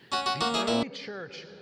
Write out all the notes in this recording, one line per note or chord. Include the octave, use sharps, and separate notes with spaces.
C#4 F#4
F#4
A#3 F#4
E4 G#4
A#2 E4